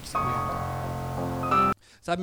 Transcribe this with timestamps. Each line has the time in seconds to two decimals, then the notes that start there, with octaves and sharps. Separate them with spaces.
0.15 F1 C#6 D#6
0.49 F1
0.83 F1
1.17 F2
1.43 D#6
1.51 G3 D6 E6